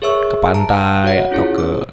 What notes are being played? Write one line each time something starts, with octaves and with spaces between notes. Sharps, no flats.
G#4 A#4 C#5 E5 C#6 E6
A5 A#5 D7
F#5
F#4 C#5 F#5
C#4 E4 F4 G#4 C#5
D6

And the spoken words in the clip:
ke pantai atau ke